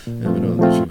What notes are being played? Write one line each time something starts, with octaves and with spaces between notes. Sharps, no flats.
A#2
F3 A3 C4 F4
A#2
F3 A3 C4 F4